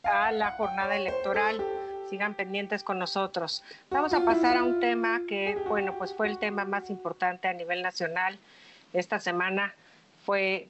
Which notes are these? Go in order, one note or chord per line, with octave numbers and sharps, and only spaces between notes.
F5
F#5
F#5
G5
C#5
C5
A4
G4
F#4
F4
E4
F4
G#4
G4
F#4
G4
F#4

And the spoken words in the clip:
a la jornada electoral. Sigan pendientes con nosotros. Vamos a pasar a un tema que, bueno, pues fue el tema más importante a nivel nacional. Esta semana fue